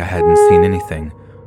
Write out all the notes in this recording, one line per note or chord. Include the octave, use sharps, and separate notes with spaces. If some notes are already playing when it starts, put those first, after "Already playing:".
G#4